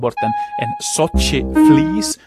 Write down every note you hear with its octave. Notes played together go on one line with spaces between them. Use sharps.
G#5
C2
D#4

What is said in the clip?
bort en, en Sochi flis